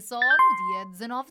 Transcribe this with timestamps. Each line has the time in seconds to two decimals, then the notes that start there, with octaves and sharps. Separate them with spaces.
0.22 A6
0.30 G6
0.39 C6